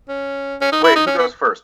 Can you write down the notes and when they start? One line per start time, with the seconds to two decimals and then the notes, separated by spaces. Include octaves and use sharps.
0.09 C#4
0.61 C#4
0.72 D#4
0.84 E4
0.95 D#4
1.07 C#4
1.19 B3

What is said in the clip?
Wait, who goes first?